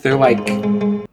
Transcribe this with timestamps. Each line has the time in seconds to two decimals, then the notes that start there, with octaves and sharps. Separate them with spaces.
0.11 D#3 G#4
0.24 G#2 F4
0.38 D#4
0.46 G#2 C4
0.63 G#3
0.81 G#3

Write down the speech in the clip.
They're like,